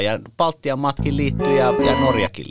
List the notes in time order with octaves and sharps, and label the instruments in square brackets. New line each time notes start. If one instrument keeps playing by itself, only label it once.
[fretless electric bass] A1
[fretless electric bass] F#3 [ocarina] G#4 [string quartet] D5 A5 D#6
[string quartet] E2 A#3 B5 [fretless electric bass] C#4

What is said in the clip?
Ja Baltian matkin liittyy ja, ja Norjakin